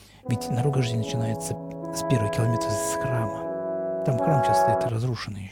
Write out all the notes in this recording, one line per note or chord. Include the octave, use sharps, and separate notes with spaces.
E2 C#3 E3 B3
C#4
E4
F#2 E3
C#4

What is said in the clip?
Ведь дорога жизни начинается с первого километра с храма. Там храм сейчас стоит разрушенный